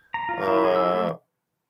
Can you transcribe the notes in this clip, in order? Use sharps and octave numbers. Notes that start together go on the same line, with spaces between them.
A#5
F4
E4
G#4
E6
A3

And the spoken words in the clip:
А,